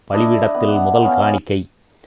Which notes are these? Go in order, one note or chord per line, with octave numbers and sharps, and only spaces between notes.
D4 E4 D#5
B3
F#5
B3 C#4 F5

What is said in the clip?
பழிவிடத்தில் முதல் காணிக்கை.